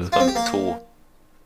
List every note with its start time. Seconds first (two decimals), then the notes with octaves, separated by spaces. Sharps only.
0.12 F4
0.20 C4
0.28 G4
0.35 A#3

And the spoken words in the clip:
Das war im Zoo.